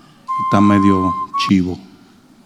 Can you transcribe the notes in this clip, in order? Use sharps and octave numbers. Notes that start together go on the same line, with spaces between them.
C6
C#6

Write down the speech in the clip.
y está medio chivo.